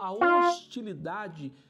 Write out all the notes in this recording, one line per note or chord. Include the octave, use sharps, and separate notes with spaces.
F4